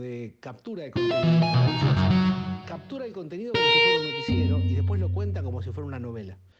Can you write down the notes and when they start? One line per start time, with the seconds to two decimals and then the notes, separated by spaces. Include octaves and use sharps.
0.97 F4
1.11 E5
1.23 E3
1.43 G#5
1.54 B2
1.68 D#4
1.82 C#2
1.96 F#2
2.10 F#3
3.55 A#4
4.28 F#2 B3 C4